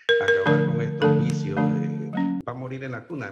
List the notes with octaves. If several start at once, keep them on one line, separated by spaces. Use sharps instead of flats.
A#4
A#4
D3 F3 A3 D4 A#4
D3 F3 A3 D4 A4
D3 F3 A3 D4
F#3 A#3 C#4